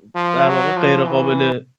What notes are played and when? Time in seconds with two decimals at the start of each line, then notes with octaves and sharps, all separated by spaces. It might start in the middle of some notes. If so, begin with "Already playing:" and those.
0.16 F3
0.47 F#3
0.77 F3
1.08 E3